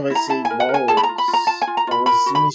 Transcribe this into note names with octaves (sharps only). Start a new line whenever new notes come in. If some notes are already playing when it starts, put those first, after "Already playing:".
E4
A#5
E4 A5
G#5
A#4
F#5
A#4
G#5
G#4 A5
B5
A#5
F4
B5
F4
A#5
F4 A5
G#5
F4
A#5
F4 B5
A#4 B5
F#4
B5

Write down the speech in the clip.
vai ser igual aos, aos streamings